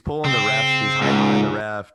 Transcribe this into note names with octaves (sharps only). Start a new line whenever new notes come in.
C#3 C4
C#2 G#2